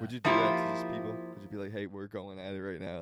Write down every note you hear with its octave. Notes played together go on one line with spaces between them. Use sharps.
F3 A#3 E4 F4 G4